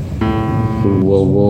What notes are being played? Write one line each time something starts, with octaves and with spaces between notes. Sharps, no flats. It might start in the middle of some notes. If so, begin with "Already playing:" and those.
A2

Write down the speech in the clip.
Kul